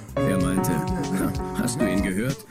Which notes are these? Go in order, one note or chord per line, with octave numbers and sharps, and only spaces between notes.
C#3 C#5
F#3
C#3
F#3
D#2 D#5